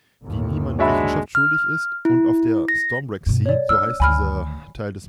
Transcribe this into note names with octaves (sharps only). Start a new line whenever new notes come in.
G1 D#2 A2
G#3 D4 F#4 C#5 D5 E5 B5
F6
E4
A#6
G2 B2
C#5 D5
G#3 D4 E6 F6
D2 D#3 G#5 B5 F6